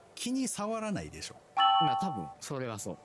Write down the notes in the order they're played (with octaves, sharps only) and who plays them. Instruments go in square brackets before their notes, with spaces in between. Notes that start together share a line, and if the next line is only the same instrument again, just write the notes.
[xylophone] G5 A5 C#6 E6 A6 F#7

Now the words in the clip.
気に障らないでしょ？まあ多分、それはそう。